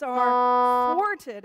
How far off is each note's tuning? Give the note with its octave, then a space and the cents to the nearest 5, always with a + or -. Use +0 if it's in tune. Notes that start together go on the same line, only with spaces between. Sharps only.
B3 +0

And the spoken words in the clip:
are thwarted